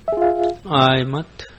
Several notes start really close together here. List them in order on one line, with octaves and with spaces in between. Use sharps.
E5 G#4 F4 F5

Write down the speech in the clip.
ආයමත්